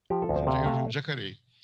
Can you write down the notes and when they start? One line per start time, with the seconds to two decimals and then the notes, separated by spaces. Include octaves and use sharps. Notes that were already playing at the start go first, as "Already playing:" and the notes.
0.10 F3 G4
0.22 A4
0.29 D2
0.36 C5
0.47 C3 F5
0.66 A3 F5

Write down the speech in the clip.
o Jundiaí, o Jacareí.